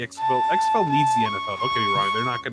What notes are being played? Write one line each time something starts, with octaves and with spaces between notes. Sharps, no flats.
A5
A5
C#6
C#6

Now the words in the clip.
XFL XFL needs the NFL. Don't get me wrong; they're not going